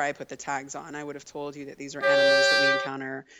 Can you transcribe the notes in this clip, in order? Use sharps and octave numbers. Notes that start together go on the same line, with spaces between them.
G4 C#5